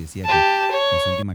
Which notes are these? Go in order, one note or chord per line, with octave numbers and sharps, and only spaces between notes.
G4 A5
C#5